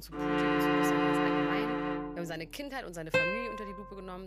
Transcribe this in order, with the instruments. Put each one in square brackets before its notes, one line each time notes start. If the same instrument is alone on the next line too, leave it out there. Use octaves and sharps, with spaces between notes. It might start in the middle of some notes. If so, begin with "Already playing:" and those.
[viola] D3 F3
[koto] C5